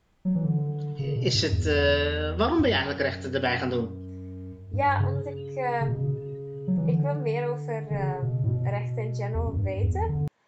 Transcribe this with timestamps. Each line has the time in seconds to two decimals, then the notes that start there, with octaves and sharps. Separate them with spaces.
0.25 F#3
0.35 E3
0.44 D3
0.99 C#3
1.16 B2
1.34 G2
1.52 E2
2.59 F#2
4.73 G2
5.00 C#3
5.81 C#3
5.89 B2
5.95 C#3
6.68 F#3
6.77 E3
6.88 D3
7.90 D3
7.95 C#3
8.22 B2
8.44 A2
8.49 B2
9.35 E2
9.46 F#2
9.56 G2
9.83 E2
10.09 D3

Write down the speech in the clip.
is het, eh, waarom ben je eigenlijk rechten erbij gaan doen? Ja, omdat ik, eh, ik wil meer over eh, rechten in general weten.